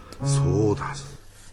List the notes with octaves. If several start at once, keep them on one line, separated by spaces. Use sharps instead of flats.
C#3